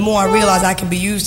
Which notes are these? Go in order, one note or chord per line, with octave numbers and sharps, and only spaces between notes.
A4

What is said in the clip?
more I realize I can be used